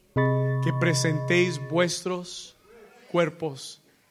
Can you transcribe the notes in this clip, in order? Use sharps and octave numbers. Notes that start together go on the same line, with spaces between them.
C3 G#4 D#5 B5 C#6 A6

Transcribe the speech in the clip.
que presentéis vuestros cuerpos